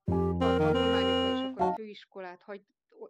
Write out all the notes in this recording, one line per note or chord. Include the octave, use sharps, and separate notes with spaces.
F2 G4 G#5
C4 A#4
D#3
C4
F#3 D#5 F5 A5